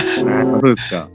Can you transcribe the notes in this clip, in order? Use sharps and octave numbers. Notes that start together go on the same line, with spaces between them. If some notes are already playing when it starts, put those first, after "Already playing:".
Already playing: E4 F#4
C3 F#3 A3 C4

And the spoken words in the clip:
あそうですか。